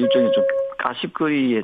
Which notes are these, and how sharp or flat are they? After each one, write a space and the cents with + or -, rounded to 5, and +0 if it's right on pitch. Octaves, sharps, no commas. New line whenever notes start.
C#5 -30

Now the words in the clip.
일종의 좀 가십거리에